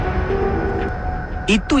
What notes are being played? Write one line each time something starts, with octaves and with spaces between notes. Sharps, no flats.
F#3 F#4
F#4
A#3 G4
G4
A2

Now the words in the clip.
Itu